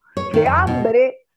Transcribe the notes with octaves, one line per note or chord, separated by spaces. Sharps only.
C#5
D#3
F2
B2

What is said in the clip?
de hambre,